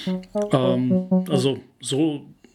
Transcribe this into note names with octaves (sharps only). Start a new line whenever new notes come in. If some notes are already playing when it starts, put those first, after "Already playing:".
F#3
G#3
F#3
F#3
F#3
F#3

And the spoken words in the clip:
Ähm, also so,